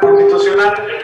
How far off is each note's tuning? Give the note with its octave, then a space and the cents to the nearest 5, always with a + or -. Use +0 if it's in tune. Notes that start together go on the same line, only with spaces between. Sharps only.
G4 +35